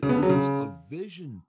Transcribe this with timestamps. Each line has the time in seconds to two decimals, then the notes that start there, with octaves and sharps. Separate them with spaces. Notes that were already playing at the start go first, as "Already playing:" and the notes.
0.03 C#3
0.09 B3
0.16 D3
0.23 F#3
0.29 C#3